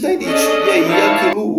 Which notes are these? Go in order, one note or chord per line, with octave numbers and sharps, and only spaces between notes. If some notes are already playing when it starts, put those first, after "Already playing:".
C#4 D4 G#4 A4 D#5
E3 D#4 E4 C#5 F5 A5